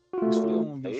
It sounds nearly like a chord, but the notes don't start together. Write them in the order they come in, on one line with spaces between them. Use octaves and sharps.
F#4 F4 A3